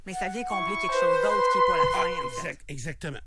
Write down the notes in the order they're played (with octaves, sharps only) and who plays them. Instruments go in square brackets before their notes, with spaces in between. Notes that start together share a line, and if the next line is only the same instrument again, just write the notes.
[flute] F#5
[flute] E4 [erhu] C#6
[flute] B4 [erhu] C5
[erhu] C6